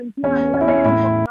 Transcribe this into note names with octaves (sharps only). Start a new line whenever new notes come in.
E2 C#4
E2 C#4
E4
C#4
A2 E4